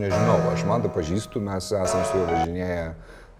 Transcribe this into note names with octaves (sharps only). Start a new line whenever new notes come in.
E2 B2 F#3 A3 D#5
C#3 F#3 A3 E5
F#5